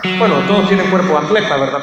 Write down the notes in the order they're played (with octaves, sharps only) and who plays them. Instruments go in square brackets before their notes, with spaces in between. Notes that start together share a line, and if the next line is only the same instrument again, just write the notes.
[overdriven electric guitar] F#3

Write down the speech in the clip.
Bueno, todos tienen cuerpo de atleta, ¿verdad?